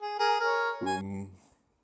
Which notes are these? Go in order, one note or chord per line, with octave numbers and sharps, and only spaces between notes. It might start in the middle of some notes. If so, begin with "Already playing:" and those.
G#4
G#4 A#4
A#4 C#5
G#5